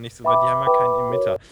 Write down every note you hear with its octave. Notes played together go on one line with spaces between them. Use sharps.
B4 E5 G5 B5 D6
B4 E5 G5 B5 D6
F#4 A#4 C#5